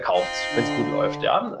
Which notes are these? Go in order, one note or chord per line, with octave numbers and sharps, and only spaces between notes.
C4 D#4 F4
D3 D4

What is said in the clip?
kauft es, wenn es gut läuft. Ja?